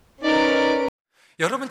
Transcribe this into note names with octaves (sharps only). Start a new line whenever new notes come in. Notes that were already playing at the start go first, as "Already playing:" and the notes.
C#4 D#4 A#4 B4 D5 D7